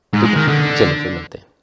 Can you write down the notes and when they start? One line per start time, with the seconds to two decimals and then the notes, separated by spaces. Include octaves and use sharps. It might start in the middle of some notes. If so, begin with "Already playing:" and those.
0.13 G#2
0.25 G#3
0.36 D#3
0.48 D3